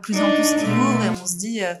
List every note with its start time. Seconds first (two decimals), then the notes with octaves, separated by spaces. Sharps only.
0.12 D4 D#4
0.60 B2 A3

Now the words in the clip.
plus en plus qui ouvrent et on se dit